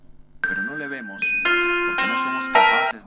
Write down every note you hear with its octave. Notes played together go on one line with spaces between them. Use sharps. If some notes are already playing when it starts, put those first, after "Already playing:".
G6
D#7
F4 F6
C4
A#4 E5 G5 A5